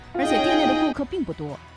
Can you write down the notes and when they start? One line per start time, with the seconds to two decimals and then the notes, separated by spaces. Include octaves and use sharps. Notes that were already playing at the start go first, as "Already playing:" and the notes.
0.14 F4
0.23 D#4 G#4 D#5 G5
0.37 C#4
0.51 F4
0.65 D#4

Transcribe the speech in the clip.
而且店内的顾客并不多，